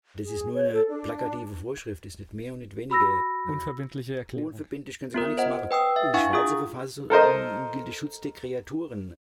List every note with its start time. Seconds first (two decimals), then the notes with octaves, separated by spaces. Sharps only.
0.24 G#4
0.54 C#5
0.72 A4
0.88 D4
2.90 F#4 B5 E6 A#6
5.14 B3 F4 A#4
5.38 C5 D#5 F#5
5.71 B4 G5 D#6 E6
5.96 E5
6.14 D4 E4 F5 F#5 G#5 C#6
6.33 F4 G#4 D#6
7.10 A4 A#4 C5 D#5